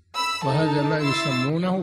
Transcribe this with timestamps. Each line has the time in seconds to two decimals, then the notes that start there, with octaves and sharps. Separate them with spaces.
0.14 B5 E6
0.44 D#4 A4 A5
1.00 E4 C6 E6 A6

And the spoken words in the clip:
وهذا ما يسمونه